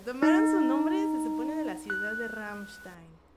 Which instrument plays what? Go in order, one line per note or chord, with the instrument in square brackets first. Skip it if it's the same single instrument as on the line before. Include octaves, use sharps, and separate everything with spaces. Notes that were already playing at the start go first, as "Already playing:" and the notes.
[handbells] D#4
F#6